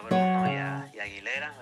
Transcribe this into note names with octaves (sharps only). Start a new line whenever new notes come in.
F#3 C#5
C#3